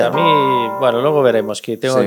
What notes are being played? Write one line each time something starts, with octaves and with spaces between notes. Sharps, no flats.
G3 A#4 C5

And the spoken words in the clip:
a ¿no? mí, bueno, luego veremos, que tengo Sí.